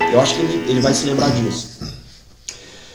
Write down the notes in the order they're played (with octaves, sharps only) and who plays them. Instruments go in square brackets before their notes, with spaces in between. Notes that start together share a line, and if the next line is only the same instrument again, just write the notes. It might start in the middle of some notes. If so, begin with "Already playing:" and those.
[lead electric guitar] B3 E4 [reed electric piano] G#4 [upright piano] A5 B6 E7